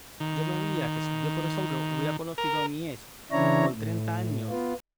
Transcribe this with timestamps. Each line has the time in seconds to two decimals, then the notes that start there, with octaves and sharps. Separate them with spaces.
0.20 D#3
2.38 A#4
3.32 C#3 E3 D4 E4 C#5 A#5
3.73 A2
4.50 B3 F4